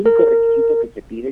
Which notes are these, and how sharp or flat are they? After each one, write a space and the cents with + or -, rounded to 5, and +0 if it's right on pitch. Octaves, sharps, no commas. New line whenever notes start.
A#4 -20